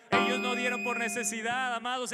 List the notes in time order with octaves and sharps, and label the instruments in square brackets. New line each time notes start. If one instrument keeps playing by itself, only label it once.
[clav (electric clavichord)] G3 D4 F4 [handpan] G#3 G4 [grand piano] F5 [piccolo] D#7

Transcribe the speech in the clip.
Ellos no dieron por necesidad, amados.